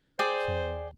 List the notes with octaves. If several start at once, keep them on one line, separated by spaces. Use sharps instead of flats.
G#4 C5 D5 G5